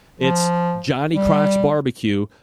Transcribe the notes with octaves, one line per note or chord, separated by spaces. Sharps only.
F3
G3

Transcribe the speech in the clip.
it's Johnny Croc's barbecue.